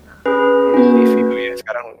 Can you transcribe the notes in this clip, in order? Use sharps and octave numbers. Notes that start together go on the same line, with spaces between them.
C#4 G#4 B4
C#4 F#4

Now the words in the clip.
Nah, Hmm, Di Hmm. view ya sekarang